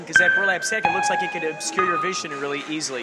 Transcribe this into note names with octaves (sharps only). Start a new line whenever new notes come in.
G6
G#5
D#6